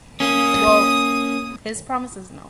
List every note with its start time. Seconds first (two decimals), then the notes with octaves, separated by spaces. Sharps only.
0.20 A#3 C#4 D#6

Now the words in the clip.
Well, his promises